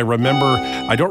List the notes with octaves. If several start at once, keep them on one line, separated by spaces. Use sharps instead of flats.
C2 F#4 F#5 G5 D#6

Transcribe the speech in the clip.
remember, I don't